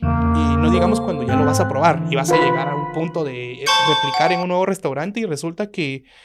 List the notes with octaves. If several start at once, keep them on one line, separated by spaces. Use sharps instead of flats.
E2 C#3 A#3
A4 C5
G#2 C4 G5 F#6
D3 E3
F4 B4 B5
C5 A5 C6 C#6 G6 C#7
F#5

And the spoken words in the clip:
y no digamos cuando ya lo vas a probar y vas a llegar a un punto de eh, replicar en un nuevo restaurante y resulta que